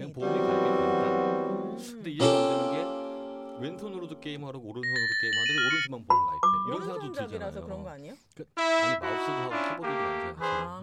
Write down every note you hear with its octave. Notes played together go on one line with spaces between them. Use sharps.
E3 F#3 G3 B3 C4 F#4
A#3 C#4 F4 G4 A4
A#6
A6
A6
F#7
D#7
F6
C#7
B5
D6
E4 E5
D#4 E4 F#4
C#4 D4 E4 F4
A3 A#3 G4
D4 G#4 B4 C5